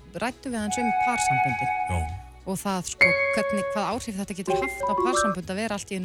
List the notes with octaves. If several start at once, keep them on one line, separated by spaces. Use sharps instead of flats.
F#5 G#5
C#5 C7 C#7
F#4 G4 C#5 G5
C7
C#5 B5
F4 F#4 C#6
D5 D6 E6 G6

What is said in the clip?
rættu við hans um parsambundin. Já. Og það sko, hvernig, hvað áhrif þetta getur haft á parsambund að vera allt í